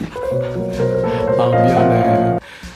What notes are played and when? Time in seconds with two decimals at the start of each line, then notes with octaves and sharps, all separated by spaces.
0.16 B4
0.23 C5
0.31 B2 B4 C#5
0.55 F#3 A#3
0.79 B2 A#4 C5
0.95 A#4
1.03 F#3 A#3 A4 B4
1.18 C#5
1.27 A#2 A#4 C5
1.52 F3 A#3 C#4 D#5 F5
1.76 A#2 E5 F#5
2.01 F3 A#3 C#4 D#5 F5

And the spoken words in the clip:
아, 미안해.